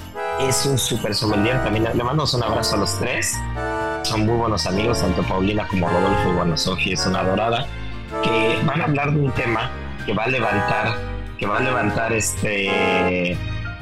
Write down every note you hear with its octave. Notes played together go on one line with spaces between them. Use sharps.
G#4 B4 E5 G5
E4 G4 A#4 D#5 F#5
A3 D4 F4 A#4
E4 A4 D5 F#5 A5
A3 C#4 F4
G#4 C5 F5 A5
F#4 A#4 C#5
E4 A4 D5
G4 A#4 D#5 G5
G4 B4 D#5 G#5
A#3 D#4 G#4 C5 D#5
A3 C4 F4 G#4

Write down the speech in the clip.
Es un super sommelier, también le mandamos un abrazo a los tres. Son muy buenos amigos, tanto Paulina como Rodolfo. Y bueno, Sofía es una adorada que van a hablar de un tema que va a levantar, va a levantar este